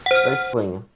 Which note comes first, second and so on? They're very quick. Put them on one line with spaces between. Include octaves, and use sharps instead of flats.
F#5 C5 F6